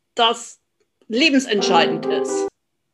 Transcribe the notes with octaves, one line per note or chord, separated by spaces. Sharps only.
A3 B3 G4 A4 A#4 C5
C4 G4 G#4 C5
D#4 G4 B4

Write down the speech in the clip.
das lebensentscheidend ist.